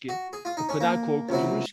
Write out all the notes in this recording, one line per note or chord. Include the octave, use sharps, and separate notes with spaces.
F#4
G#4
F4
D#4
C#4
A#3
C#2 C3 F#3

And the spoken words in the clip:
ki, o kadar korkutulmuş